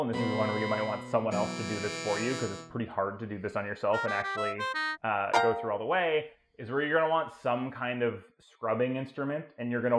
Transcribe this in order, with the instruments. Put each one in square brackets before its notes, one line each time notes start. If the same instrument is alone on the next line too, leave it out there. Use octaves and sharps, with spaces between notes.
[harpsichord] B2 [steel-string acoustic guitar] A#3 B3 A#4 [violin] C5 B5
[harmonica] E3 [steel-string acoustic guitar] F#3 [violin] D7
[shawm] A#4
G4
G4
E5
C5
D#4
[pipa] A#4 F5 G5 A#5